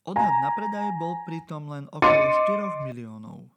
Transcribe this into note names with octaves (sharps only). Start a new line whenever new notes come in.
G#5 A#5
D#5 C6 D6 A6 C#7 D#7